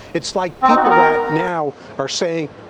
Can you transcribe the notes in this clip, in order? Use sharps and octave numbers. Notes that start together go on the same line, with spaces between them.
C4
D#4
F#4
B3
A#4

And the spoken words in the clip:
It's like people that now are saying,